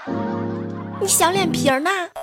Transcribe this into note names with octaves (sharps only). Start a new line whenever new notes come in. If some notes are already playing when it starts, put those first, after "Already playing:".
G#2 F3 A#3 C#4
G#2 E3 G3 B3 E4